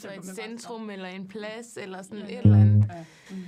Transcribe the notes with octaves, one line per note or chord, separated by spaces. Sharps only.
G#2